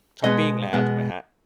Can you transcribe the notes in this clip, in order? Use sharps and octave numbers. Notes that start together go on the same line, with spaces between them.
B2 G#3 B3 D#5
B2 G#3 B3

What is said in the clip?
ช้อปปิ้งแล้วถูกไหมฮะ